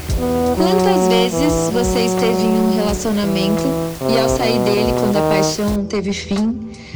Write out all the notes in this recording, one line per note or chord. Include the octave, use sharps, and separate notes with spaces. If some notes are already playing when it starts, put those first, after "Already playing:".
B3
F#3
E3
F#3
E3
C3
B2
B2
D#3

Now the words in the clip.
Quantas vezes você esteve em um relacionamento e ao sair dele, quando a paixão teve fim,